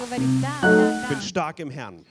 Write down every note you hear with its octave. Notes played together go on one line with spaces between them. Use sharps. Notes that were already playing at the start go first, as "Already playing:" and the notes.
C3
F#3 A3 D#4 F#5 F#6